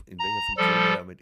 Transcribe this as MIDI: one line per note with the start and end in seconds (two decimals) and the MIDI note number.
0.19 0.52 82
0.57 0.94 53
0.57 0.94 55
0.57 0.94 69